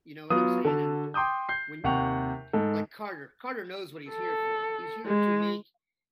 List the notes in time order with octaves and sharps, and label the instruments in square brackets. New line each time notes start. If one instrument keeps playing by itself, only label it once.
[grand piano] F#3 B3 F4 D#6
D3 F#4 A4
G5 C6 D6 D#6 G6
G6 C7
D#2 C3 F#5 G5 C#6 F7
G#2 A4
[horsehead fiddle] A4
G#3